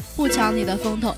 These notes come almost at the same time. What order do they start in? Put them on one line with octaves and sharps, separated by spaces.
F4 B4 C4